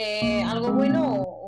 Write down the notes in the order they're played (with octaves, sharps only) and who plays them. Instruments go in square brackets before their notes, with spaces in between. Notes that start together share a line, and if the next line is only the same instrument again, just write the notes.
[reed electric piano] C2 [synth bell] A#3
[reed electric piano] F3
[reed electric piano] G#3 [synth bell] C4
[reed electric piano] C3